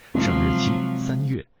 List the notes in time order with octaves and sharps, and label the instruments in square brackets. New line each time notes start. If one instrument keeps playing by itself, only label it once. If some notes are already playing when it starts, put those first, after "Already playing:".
[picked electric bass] C3 G#3 C4 [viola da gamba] F3 F#3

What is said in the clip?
上日期三月，